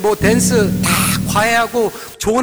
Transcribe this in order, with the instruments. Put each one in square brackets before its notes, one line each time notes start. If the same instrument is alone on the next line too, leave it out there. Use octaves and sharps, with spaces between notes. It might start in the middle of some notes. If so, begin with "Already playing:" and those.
[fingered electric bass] D#1 G2 F#3 B3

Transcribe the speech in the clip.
뭐 댄스 다 과외하고 좋은